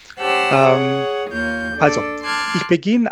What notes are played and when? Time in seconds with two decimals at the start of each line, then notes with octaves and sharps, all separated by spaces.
0.19 C#4 G4 C5 F#5 A5 E6
0.62 G#4 C#5 F#5
1.30 D#2 A#3 F4 C#5 G6
1.76 D4 A4 D5
2.22 A5 C6 D6 F6 F#6 G#6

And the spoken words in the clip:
Ähm, also, ich beginne